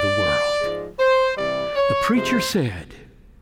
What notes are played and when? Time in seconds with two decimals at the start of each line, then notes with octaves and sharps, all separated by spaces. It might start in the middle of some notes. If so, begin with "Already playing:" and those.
Already playing: D5
0.61 G#2 F3 G#3
0.99 C5
1.37 C3 E3 G3 D5
1.75 C#5
2.13 C3 F3 G#3 C5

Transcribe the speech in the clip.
the world. The preacher said,